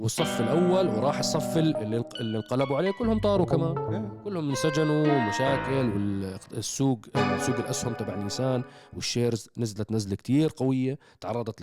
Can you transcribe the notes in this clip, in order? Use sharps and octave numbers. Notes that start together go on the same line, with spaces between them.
B2 G3
D#4
F#6
C#6
B5
G1
A#2
C#3
A4
A2
C5
A#3 D#4 F5
A1 D#4 B4
C#3 B3 G#4 D5 F#5 D#7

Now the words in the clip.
والصف الأول وراح الصف اللي انقلبوا عليه كلهم طاروا كمان. إيه. كلهم انسجنوا مشاكل والسوق السوق الأسهم تبع نيسان وال shares نزلت نزلة كتير قوية تعرضت